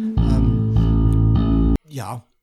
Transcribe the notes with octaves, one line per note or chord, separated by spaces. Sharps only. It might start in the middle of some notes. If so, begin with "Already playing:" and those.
Already playing: A3
A1
A2
A1
A2
A1